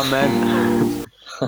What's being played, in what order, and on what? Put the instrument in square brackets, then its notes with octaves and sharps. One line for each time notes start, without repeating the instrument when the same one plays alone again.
[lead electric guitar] G2 A#2